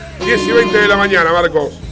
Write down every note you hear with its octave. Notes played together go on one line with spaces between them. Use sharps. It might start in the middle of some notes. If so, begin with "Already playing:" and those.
F3 G3 D4 D#4 F4 F#4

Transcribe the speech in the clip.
10 y 20 de la mañana, Marcos.